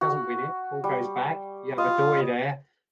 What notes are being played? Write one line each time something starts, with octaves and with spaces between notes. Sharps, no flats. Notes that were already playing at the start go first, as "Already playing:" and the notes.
F#4
G3
F4 D#5